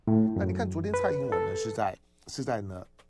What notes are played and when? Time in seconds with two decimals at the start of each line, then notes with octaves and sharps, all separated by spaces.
0.08 A2
0.36 F#2
0.94 B4
1.32 A4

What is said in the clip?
那你看，昨天蔡英文呢是在是在呢，